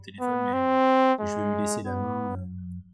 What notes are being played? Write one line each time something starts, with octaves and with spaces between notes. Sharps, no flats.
B3
C4
G#3
B3